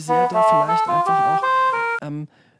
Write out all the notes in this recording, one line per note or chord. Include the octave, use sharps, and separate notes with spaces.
B3
A3
A4
F4
G4
C5
A#4